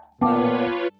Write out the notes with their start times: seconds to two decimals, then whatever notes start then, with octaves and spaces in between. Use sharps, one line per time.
0.21 A#2 B3 F4 B4 C#5 G5 A5 D6